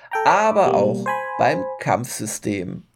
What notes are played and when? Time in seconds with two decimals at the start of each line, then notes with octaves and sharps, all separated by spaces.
0.11 A4 G5 A#5
0.27 C#5 E5 B5 D6
0.66 B2 G3 A#3
1.06 C5 G#5 B5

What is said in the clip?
aber auch beim Kampfsystem.